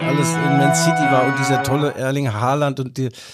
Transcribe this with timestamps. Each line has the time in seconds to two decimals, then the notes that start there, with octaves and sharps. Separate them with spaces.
0.01 E3
0.34 F#5
1.02 C#3